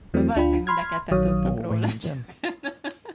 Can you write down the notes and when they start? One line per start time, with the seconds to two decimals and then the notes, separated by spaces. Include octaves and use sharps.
0.14 E2 E3 F#3 A3 C4
0.36 D2 D4 F4 G5 B5
0.67 B5 C6 F6 G#6
1.11 A#1 D#3 F#3 C#5 F5 D#6
1.70 A2